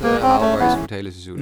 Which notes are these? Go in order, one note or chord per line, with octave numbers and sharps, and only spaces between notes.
G#3 A#3
C4 C#4
A3 C#4
E3 B3